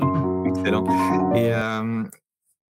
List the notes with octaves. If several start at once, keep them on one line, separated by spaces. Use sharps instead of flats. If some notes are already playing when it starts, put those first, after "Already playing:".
F#2 C6
F#3
F#2
F#3
F#2 A#5
C6
D3 F#3 F#5
F#5
A#2 D5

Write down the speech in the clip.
Excellent. Et euh,